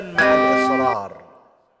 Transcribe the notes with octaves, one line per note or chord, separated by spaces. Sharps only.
G#3 C4 G4 B4 D#5 G#6